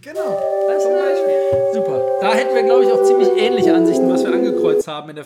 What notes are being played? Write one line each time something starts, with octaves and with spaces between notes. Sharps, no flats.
G4 D#5
D5
C#5
D5
C#5
C5
G4 B4
F#4
E4 A4
G#4
C4
F#4
B3
F4
G#4